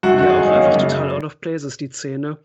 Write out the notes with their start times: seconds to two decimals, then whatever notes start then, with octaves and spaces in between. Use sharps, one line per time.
0.03 F#2 D#3 F#4
0.20 F#4
0.29 G#4
0.38 F#2 D#3 D#4
0.48 C#4
0.55 A#3
0.64 C#4
0.75 F#2 C#3